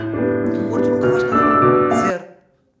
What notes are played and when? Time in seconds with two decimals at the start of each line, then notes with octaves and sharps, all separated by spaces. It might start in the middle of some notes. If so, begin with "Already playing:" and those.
Already playing: A2 G6
0.13 G3 B3 D4
0.44 A2
0.73 G3 B3 D4
1.03 B2 F6
1.32 A3 D4 E6
1.42 D6
1.51 E6
1.62 B2 D6
1.91 A3 F5